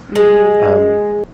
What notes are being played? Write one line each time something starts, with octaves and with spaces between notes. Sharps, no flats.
G#3